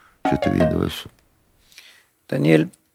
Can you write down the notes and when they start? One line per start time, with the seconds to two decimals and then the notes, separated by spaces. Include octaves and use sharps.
0.25 C#4 D#5 F#5
0.42 C#5 F5
0.60 A#3 C5 D#5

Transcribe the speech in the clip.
yo estoy viendo eso. Daniel,